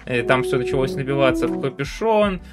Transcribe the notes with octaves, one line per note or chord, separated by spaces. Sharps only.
A#2 G#3 F#4
G#2 F#3
E4
B2 F#3